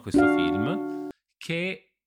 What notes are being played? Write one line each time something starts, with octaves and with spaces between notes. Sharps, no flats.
D4 F#4 F5